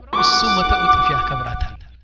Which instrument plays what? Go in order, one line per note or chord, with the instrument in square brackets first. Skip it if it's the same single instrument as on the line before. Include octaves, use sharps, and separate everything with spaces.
[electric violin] F#5 D6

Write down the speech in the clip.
እሱ መቶ እጥፍ ያከብራታል